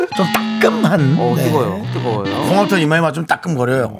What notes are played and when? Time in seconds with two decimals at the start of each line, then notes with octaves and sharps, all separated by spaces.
0.12 A3 G#5
0.98 E3
1.83 B1
2.26 D4 E4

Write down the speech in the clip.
좀 따끔한. 어, 네. 뜨거워요. 뜨거워요. 콩알탄 이마에 맞으면 따끔거려요.